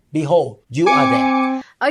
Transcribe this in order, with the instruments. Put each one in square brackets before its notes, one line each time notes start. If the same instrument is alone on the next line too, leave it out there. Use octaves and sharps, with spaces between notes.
[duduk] C4 [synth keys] G#5 D6 C#7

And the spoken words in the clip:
behold, you are there. Ở